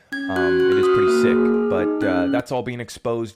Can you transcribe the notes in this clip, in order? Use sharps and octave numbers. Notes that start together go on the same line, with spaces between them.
C#4 G#6
F#4 F#6
F#4 F#6
F6
F#4 D#6
F6
A#3
G#4
G#4
D#4
C#4 F#6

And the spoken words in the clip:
Um, it is pretty sick, but uh, that's all being exposed.